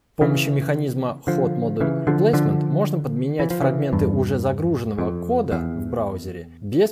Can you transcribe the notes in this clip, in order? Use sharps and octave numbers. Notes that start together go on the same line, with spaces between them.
C#3 E3
D3 F3
C#3 E3
D3 F3
D3 F3
E3
F3
C#3 E3
E2 G2
F2
E2